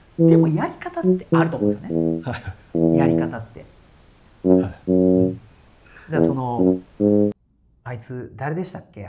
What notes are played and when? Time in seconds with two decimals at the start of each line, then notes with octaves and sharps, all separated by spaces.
0.19 E3
1.04 F#3
1.32 E3
1.61 G#2
1.89 E2
2.74 E2
4.45 F#2
4.88 F#2
6.15 E2
6.58 F#2
7.00 G#2